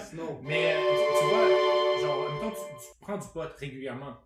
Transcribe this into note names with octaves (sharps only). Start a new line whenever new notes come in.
F#4 A4 D5 C6